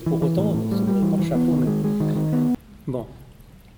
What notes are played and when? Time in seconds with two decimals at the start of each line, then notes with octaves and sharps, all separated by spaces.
0.06 E3
0.22 E3
0.38 A2
0.54 A2
0.71 G3
0.87 G3
1.02 E3
1.19 E3
1.35 B3
1.52 D#3
1.67 G#3
1.84 G#3
2.00 D#3
2.16 D#3
2.33 B3